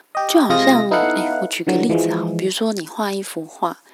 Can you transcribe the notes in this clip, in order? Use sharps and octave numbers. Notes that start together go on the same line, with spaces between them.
G4 D#5
C3 G#3 F4 D#5 A#6
B3 D#4 E4 A4 F5 F#5
D3 E3 F#3
E3 F3 G#3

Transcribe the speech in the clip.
就好像，哎，我举个例子哈，比如说你画一幅画，